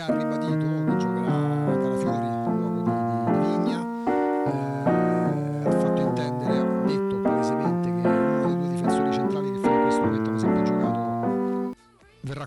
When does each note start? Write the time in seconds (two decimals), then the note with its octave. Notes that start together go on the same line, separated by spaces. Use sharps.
0.08 A#3 D#4
0.47 D#3
0.87 F#3 A#3
1.27 D3
1.67 G3 C4
2.06 A#2
2.46 F3 A3
2.87 A#2
3.27 F3 A3 D4 G4
3.66 A#3
4.07 D4 F#4 A#4
4.46 C#3
4.86 F3 A#3 D#4 F#4
5.26 D3
5.66 F3 G#3 C4
6.05 B2
6.45 F#3 A3 C4
6.85 G3
7.25 A#3 D#4 G4
7.65 F3
8.04 A3 C4 F4 A4
8.45 F3
8.84 A3 C#4 F#4
9.24 G3
9.64 A#3 D4 G4 A#4
10.04 A2
10.43 F#3 A3 D4
10.83 A#2
11.23 G3 B3